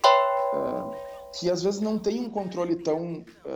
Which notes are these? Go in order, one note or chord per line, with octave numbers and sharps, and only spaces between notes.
B4 C#5 E5 G5 B5 C6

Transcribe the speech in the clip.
é, que às vezes não têm um controle tão